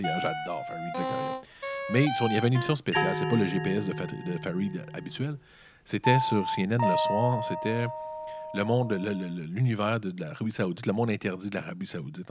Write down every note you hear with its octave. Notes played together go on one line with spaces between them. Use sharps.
F#5
F5
C4
C#5
G5
F4
D#3 F#4 A5 G#6 A#6 F7
A5
D#5 A#5